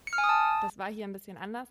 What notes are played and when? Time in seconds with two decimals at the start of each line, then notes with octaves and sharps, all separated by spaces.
0.07 C#7
0.13 F6
0.18 G#5
0.24 D#6
0.29 A5